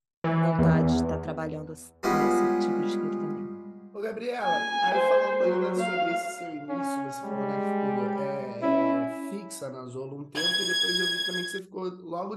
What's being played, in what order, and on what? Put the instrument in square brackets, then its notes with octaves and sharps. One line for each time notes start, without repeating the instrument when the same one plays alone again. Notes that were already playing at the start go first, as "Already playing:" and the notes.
[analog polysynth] E3
E2
[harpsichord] G3 G#3 B3 C#4 F4
[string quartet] G#5
C5
F#3
F5
[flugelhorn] C#4
[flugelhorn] G3 [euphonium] G#3
[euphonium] C#4 [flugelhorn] E4
[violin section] G#6